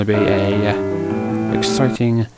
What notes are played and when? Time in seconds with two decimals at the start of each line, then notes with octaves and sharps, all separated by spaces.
0.13 G2 E4
0.32 G2 D#4
0.52 G2
0.71 G2
0.90 E3
1.10 A2
1.29 A2
1.49 G3
1.68 A2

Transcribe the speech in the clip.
to be a uh, exciting